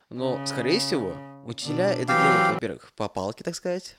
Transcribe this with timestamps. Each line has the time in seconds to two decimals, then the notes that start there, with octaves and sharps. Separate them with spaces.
0.21 C#3
1.63 B2 D4
2.08 E3 F#3 C4 G4 F5